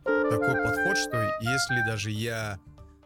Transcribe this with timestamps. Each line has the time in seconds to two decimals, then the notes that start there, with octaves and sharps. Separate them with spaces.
0.06 D4 A4 A#4 C5
0.24 D5
0.42 F5
0.54 G5
0.59 F5
0.77 G5
1.12 D#5
1.46 F5
1.70 G5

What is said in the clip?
такой подход, что если даже я